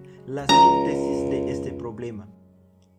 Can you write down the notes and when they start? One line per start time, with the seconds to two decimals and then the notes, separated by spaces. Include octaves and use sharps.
0.49 C#2 A#5